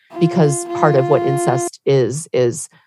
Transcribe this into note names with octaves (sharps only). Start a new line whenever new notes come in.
F4
F4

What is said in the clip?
because part of what incest is is